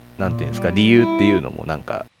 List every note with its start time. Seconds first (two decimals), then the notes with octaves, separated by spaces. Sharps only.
0.20 A#2
0.54 G3
0.97 E4